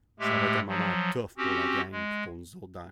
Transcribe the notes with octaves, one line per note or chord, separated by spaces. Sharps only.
A2 G#3 A3 G4
F3 F#3
C4 C#4 F#4 G4
G#3